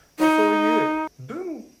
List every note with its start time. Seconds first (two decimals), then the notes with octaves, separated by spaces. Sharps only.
0.19 D#4